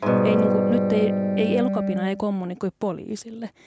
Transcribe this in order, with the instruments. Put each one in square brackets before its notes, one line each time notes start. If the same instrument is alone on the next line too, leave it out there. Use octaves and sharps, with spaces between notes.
[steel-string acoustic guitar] G#2 B2 [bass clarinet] G3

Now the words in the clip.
Ei, niin kuin, nyt ei, ei elokapina ei kommunikoi poliisille.